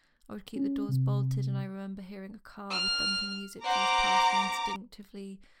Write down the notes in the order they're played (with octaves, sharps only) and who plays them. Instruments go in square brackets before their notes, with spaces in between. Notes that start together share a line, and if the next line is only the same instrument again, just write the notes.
[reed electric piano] C#4
C3
[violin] F6
[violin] C5 F#5 [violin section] A#5 D6